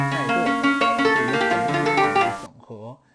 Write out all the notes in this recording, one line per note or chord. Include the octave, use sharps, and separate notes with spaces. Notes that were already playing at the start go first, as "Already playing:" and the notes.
Already playing: C#3
C#4
A#3
C#4
C#4
A#3 C#5
C#4
A4
A2
G4
A#3
G4
F3 F4
D3
F4
G2 A4
G4
G2
G4
G2 F4